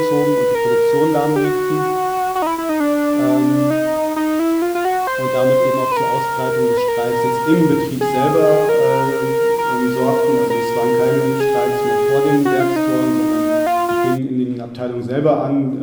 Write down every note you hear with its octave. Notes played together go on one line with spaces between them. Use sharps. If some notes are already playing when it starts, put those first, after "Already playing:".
Already playing: B4
A#4
G4
F#4
F#4
D#4
E4
E4
D#4
D4
D#4
D#4
E4
F4
F4
F#4
C5
B4
A#4
B4
A#4
G#4
A#4
A#4
A#4
G#4
F#4
F4
D#4
F4
F4